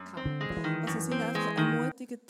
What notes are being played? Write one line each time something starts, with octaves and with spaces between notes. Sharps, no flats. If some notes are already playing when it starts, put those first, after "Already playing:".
Already playing: F#2
C4
D3
G#3
F3
E3
D#3
F#2
C4
G#3
D#3